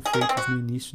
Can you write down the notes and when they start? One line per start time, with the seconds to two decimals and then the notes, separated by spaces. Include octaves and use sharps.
0.05 G#4
0.13 A#4
0.21 G#4
0.29 C4
0.37 F#4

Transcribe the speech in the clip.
feitos no início